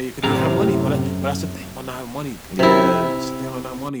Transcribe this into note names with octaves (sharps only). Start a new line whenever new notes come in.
F#2 A2 C3 F5 A#5
C3 E4